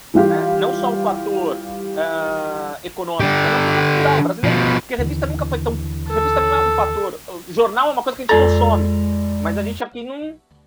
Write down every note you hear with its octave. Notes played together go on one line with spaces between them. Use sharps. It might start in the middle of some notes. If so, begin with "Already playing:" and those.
E3 G3 F4 G4
D3 G4
B2 F3
D#2 D3 E3
A4
F2 G#3 A4 D5 A#5